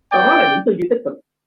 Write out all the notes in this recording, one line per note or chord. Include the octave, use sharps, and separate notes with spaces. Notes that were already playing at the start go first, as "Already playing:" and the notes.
G2 E3 C4 E4 D5 G5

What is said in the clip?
Đó là những tư duy tích cực